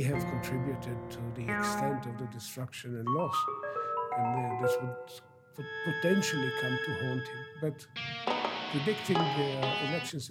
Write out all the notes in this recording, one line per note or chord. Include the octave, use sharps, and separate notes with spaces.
D#1 F3 C7
G#3
C#6
A#5
D#6
G#4
D5
A#4
B5
F#5
A#5
A5
F#4
B4
A4 G#6
A#3
F#3 A3 B3 D#4
D#4
C2 D#3 G#4 B5
G#3 B3